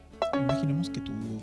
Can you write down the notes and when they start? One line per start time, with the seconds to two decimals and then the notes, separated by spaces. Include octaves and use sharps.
0.22 E5
0.33 C#4 C#5
0.49 E5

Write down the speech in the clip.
imaginemos que tú